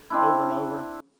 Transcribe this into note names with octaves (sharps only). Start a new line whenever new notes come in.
C4 D4 E4